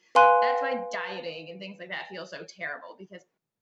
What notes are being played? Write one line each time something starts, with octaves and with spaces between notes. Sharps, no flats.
B4 F5 G#5 C6 F#6 D#7